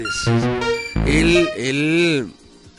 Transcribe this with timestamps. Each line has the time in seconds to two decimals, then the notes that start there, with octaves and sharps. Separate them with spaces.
0.05 F6
0.27 A#2
0.42 B2
0.61 A#4
0.74 D7
0.95 A1
1.35 D#5